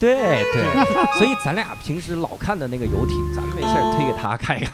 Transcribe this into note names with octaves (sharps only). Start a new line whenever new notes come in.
A3
B4
A#4
C#5
G#5
D#6
G1 D2 G2 F4
A3